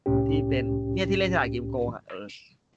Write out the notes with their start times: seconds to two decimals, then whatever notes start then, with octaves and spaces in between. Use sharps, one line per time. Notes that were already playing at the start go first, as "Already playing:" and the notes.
0.06 C2 A2 C#4 G4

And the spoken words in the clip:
ที่เป็นเนี่ยที่เล่นฉลาดเกมโกงอะเออ